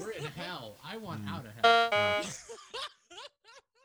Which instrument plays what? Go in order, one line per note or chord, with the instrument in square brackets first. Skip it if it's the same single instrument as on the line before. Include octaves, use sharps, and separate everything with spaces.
[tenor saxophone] A#3
G#3